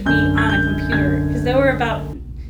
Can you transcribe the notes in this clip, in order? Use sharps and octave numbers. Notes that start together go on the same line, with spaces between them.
F#2 D3 G6
G#6
G6
F#2 D3 G#6